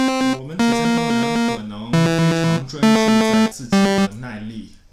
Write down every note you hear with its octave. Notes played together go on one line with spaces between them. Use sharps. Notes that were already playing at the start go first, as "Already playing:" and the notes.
Already playing: C4
A#3
E3
A3
G3